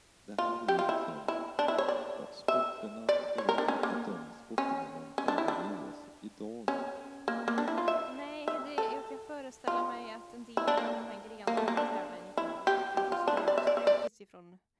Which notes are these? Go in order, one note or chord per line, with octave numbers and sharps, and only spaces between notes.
F4
G4
F4
E4
E4
D4
E4
C#5
D5
E5
D5
C#5
A#4
D4
C#4
A#3
C#4
C#4
D4
E4
D4
C#4
A#3
A#3
D4
E4
F4
E5
E5
A4
F4
E4
D4
A#3
A#3
A3
A#3
D4
E4
G4
G4
F4
D4
E4
D5
E5
D5
E5
D5